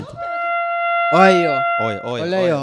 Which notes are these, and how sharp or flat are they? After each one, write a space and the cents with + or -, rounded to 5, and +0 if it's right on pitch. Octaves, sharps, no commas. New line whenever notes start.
F5 -25